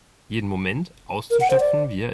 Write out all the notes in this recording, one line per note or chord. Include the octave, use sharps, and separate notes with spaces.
A#4
F#5
C5
D5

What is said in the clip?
jeden Moment auszuschöpfen, wie er